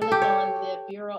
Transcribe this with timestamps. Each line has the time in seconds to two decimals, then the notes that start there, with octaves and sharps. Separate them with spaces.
0.02 A4
0.12 G4
0.22 C#5